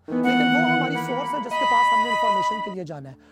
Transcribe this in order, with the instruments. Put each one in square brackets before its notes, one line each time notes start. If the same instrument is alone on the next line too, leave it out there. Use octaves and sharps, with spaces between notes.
[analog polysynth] D#3 E3 B3
[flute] F#5
[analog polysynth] A#3 [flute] B5
[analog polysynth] D#5 [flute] B5